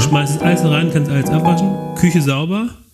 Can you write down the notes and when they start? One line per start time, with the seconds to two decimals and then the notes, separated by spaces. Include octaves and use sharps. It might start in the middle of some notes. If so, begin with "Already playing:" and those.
Already playing: D#3 G3 A#3 D4 A5
0.13 G#5
0.40 D#3 F#3 B3 D#4 G5
1.24 D#3 F#3 B3 D#4 G5
1.45 G#5